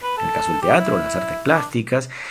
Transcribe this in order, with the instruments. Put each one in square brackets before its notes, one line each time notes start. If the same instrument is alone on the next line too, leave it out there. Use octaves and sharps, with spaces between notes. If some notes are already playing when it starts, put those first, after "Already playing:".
[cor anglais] B4
A4
G4
E4
D4